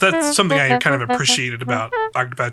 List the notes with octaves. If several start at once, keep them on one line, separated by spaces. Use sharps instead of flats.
E4
D4
C#4
B3
C#4
B3
B3
B3
B4
A4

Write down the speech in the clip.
that's something i kind of appreciated about octopath